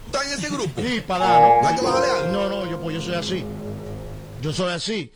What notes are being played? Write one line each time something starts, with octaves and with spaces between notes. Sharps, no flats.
A#2 G#5
F4 A#4 C5
G#1 G#2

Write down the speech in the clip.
¿Tú estás en ese grupo? Sí, para dar, ¿no? ¿No hay que bajarle algo? No, no, yo pues yo soy así. Yo soy así.